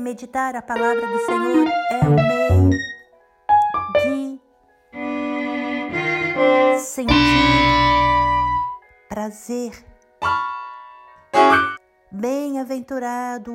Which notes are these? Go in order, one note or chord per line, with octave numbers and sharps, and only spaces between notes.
A#4
F4
D#4
F5
D3
E5
F#2
A#6
G#5
D6
D5
B3 D4
D#3 F4
C4 D4
B1 D4 D5 B5 C6
A5 B5 C#6 F6
C#4 E4 F#4 G#4 C#5
D6 E6 F#6 G6 C#7